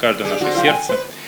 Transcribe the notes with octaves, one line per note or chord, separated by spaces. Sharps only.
D4 G4 G#4
D3 C4 F#4
F4 G4
G5 G#5
B4 C5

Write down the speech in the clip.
каждое наше сердце.